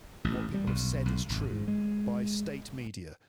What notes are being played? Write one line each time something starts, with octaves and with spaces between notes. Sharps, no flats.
A1
G3
B1
B1
G#1
G#2
G#3